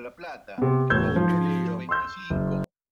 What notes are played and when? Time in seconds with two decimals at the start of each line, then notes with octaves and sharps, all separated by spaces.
0.58 C3 B3
0.90 E1 A2 B4 E6 G6 G#6
1.14 G#2 F3
1.89 C6 C#6 E6 G6
2.30 F#1